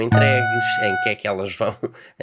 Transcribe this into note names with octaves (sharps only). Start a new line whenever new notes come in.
A2 D#5 F#5